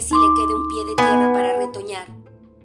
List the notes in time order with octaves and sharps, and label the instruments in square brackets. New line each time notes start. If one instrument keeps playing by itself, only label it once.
[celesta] D#4 C6 D6
[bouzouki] B3 G#5